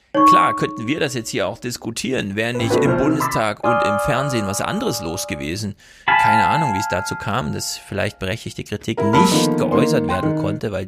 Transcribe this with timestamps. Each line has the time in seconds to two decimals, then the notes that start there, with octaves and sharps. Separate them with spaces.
0.15 D#4 C#5 C#6
2.55 A1 B4
2.70 A3 B3 D4 F#4 B4
2.85 D2 B2 F3 D4 C5 F6
3.05 C3 D#3
3.20 B5 C6 D6 E6 A6 B6
3.63 D5 G#5 C6 D6 D#6 F6
6.08 F5 G#5 A5 B5
8.97 E4 A#4
9.13 G2 F#3 A#3 A5 B5 F6
9.31 D3 D#3 F3 A#3 B3
9.72 D#3 A#3 C6
10.09 G5 C6 F#6
10.23 D#3